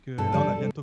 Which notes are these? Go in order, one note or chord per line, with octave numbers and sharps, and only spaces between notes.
G2 A4
D3 G3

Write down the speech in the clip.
que là on a bientôt